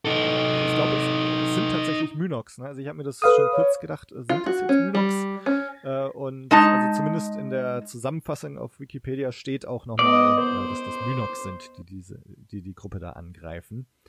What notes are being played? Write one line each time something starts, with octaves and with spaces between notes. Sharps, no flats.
D#4 A4
A4 B4 F5 D#6
C#5
F4
F#4
C#4
G3
C#4
G#3 D#4 A5
B3 D5 D#5
C5